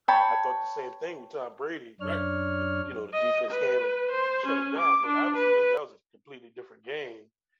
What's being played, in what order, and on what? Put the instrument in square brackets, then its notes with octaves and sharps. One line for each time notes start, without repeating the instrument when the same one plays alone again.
[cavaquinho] C#5 G5 A5 B5
[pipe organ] F#2 D4 C#5 F6
[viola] D#5
B4
C5
C#4
D6
D4
B4